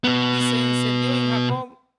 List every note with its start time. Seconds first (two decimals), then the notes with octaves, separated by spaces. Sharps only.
0.04 B2 B3